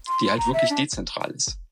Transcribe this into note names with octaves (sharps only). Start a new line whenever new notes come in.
C6
C6
A#5
E5
D4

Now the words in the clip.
die halt wirklich dezentral ist.